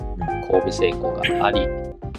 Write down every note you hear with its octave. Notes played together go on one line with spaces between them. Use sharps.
G#5
F4 G5
C5 G#5
F4 C6
C5
F4
C5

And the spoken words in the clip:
うん神戸製鋼があり、